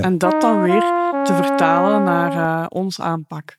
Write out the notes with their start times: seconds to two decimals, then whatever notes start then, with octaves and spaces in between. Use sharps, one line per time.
0.24 D#4
0.68 F4
1.13 C#4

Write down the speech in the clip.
En dat dan weer te vertalen naar uh, ons aanpak.